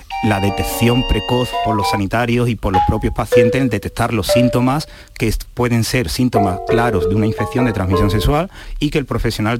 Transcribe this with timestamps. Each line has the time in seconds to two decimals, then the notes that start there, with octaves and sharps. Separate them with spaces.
0.11 G5 A#5
0.48 A#3 D4
0.70 C#4
1.53 B4 F5
1.82 A#4 G5
2.74 G#5
3.32 B4
4.29 D5
6.34 F#4 G#4 A#4 F5 F#5
6.69 F#4 G4 A4 C5 E5
7.02 A4 D#6
7.38 D#5 G#5 C#6
7.58 A#4 B4 E5 G5 A#5
7.91 D4 F4 G#4 A4 D5 C6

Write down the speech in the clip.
la detección precoz por los sanitarios y por los propios pacientes en detectar los síntomas que pueden ser síntomas claros de una infección de transmisión sexual y que el profesional